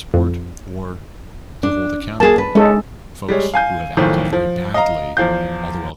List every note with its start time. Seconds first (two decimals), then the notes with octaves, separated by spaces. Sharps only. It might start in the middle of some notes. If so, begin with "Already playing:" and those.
0.14 F2
1.63 D4
2.20 A#3 G#4 A5
2.38 B4
2.55 G#3 C#4 A4
3.28 G3 G#3 C#5
3.54 F5 G#5 G6
3.97 B1 A2 D#3 F3
4.33 F3
4.74 D#5 F5 A#5
5.17 E2 F3 F5 G6